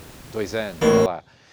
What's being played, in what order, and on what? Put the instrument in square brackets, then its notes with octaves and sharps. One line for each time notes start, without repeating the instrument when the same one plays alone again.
[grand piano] A1 A2 [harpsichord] A#3